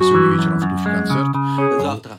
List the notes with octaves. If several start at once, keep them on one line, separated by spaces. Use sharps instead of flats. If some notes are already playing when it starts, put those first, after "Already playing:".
Already playing: F#2 F#4
E3
F#2
F#2
G#3
C#3
C#3
C#4 G#4